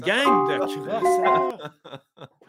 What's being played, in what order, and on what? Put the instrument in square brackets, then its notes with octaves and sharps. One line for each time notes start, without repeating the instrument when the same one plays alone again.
[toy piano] D4 G4 F#5 C6 D#6
F#4 F5
E5 F#5 G5 C6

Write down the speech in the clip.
Gang de crosseurs!